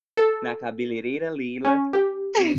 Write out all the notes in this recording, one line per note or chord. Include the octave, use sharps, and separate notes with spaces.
A4
C#4
G4